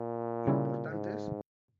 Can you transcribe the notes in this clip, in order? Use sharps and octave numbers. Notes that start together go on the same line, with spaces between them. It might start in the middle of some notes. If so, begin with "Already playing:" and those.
Already playing: A#2
C#3 G3 C#4 E4
G#2